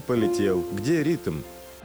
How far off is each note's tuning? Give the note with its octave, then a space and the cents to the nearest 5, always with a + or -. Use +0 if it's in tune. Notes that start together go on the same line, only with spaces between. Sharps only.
F4 +0